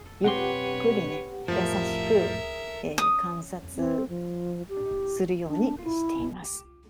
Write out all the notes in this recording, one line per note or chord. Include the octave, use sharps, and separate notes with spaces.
B1 C4 G4 B4 C#5 F#5 C6
F2 A2 F3 A#4 E5
D#6
C4
F3
G4
D4
E4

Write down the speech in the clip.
ゆっくりね優しく、えー、観察するようにしています。